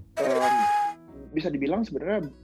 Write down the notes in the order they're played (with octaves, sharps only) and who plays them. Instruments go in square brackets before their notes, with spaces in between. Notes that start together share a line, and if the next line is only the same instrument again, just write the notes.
[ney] E5
D#5
C#5
A#4
G#5